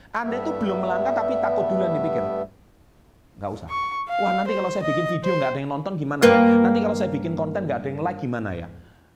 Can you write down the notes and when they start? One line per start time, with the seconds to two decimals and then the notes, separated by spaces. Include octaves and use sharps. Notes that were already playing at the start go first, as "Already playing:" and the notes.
0.24 G2 G3 A3 B3 E5
3.69 C#6
4.09 F5
4.48 C5
4.82 D#5
5.24 C5
6.22 G2 A#3 B4